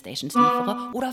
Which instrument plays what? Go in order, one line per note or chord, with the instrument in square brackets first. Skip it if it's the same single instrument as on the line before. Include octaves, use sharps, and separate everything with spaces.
[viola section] B3 [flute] D6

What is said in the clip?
Stations liefere oder